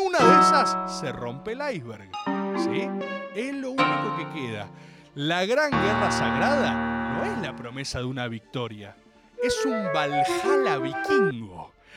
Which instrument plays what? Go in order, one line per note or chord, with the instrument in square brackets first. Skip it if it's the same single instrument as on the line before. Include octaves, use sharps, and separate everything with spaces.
[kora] F#3 E4 D#5 E5
[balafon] G#5 [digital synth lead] D#6
[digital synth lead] G3 [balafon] C#4
[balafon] B3 E4 F4
[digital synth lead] C#5
[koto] D3 F3 C4 A#4 F#5 G5
[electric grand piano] D#2 A#2 C#6
[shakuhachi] B4
A4
E5
C#5
F#5
F4
G4
E4
G5
G4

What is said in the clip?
una de esas se rompe el iceberg. ¿Sí? Es lo único que queda. La gran guerra sagrada no es la promesa de una victoria, es un Valhalla vikingo.